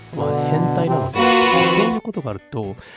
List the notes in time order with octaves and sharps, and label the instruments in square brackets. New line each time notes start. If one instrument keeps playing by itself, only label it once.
[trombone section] B2 D3
C3 C4
[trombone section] A#3 [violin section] F4 F#4 B4
[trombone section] D#3 F3 C4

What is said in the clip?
まあ、変態なので、あの、そういうことがあると、